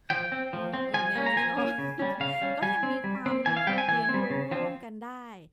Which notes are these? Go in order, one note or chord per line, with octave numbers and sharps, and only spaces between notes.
F3 G5
C4
F3
C4
F3 G#5
A#3 C#4
A#5
F3 G#5
A#3 C#4
C#3
G3 C#4
C#3 F5
G3 C#4
G3 G#5
C4
G3
C4
E3 G#5
F5
G3 C4 G5
G#5
E3 G#5
C4
G3
C#3
F3 C4